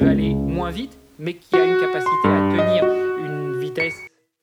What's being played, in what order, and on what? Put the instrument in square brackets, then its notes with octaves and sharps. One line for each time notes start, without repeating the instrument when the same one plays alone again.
[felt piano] C#2
[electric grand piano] F#4
C6
G2
D#5
F#4
C#7